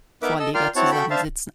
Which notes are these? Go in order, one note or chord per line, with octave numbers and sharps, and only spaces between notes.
B3 D#4 A#4 B4 E5 D6
A4 D#5 E6
F4 A#4 D5 G5 C6 F6
C4 E4 F#4 C#5 F#5 A5
F#4 A4 G5 B5
D4 C5 E5 F5 A5